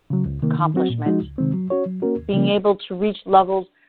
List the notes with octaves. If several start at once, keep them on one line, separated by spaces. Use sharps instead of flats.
C#3 F#3
C#2
C3 D#3 A#3
D#3
F#3 C4 F#4
A#2
F3 G#3 D#4 F#4
C#2
C3 D#3 G#3 C4
F#3
C#4 F#4 C#5
F#3
A#3 C#4 F#4 A#4
D#2
C#3 F3 A#3 C#4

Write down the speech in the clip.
accomplishments, being able to reach levels